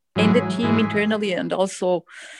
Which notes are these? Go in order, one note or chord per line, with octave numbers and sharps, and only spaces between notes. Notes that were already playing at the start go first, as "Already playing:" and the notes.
G#2 E3 F#3 G#3
G#2 E3 G#3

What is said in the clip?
in the team internally, and also